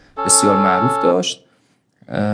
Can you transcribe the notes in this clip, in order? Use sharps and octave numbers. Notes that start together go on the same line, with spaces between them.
C#4 A4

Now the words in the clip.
بسیار معروف داشت